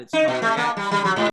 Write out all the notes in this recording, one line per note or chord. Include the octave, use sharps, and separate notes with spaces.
D#4
B2
A3
A#3
G3
G3
F#3
G#2